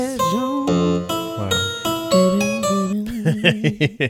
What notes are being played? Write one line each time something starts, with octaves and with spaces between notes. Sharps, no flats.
C5
F2
E4
A#4
E4
C#5
G#5
D5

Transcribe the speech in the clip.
Savage Jones. Wow. Doo-doo, doo-doo.